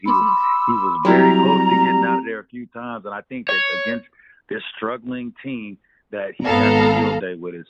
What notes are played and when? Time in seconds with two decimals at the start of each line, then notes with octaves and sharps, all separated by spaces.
0.06 B5 C6 D6 E6
1.05 F#3 G3 C4 E4 G4 A#5
3.49 C#5
6.44 G#1 B3 A4 F5 A#5